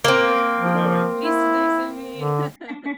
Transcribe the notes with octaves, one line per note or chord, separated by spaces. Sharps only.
A#3 C4
F3
E4
D3